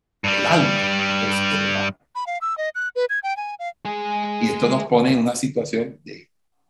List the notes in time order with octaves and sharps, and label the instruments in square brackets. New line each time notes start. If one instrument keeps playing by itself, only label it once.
[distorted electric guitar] G2 G3
[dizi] B5
F5
E6
D#5
F#6
B4
G#6
G5
G#5
F5
[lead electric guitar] G#3 G#4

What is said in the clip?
el alma del ser humano. Y esto nos pone en una situación de,